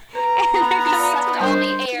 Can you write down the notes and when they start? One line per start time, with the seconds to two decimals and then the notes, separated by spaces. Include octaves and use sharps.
0.15 B4 A#5
0.54 B3
0.99 D5 F5
1.40 G3 D4 A#4 C5